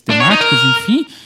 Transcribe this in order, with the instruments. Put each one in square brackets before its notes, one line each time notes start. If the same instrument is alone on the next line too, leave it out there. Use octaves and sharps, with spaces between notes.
[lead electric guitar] D4
C#5
D#4
A#4